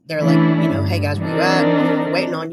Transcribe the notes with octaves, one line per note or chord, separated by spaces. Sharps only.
E3 A3 C#4 D4 E4
G2
E3 C4 D4 D#4 A#4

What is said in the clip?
they're like, you know, hey guys, where you at? We're waiting on